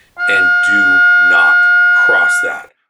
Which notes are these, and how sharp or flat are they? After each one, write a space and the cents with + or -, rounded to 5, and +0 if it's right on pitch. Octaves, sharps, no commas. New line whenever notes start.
F5 +40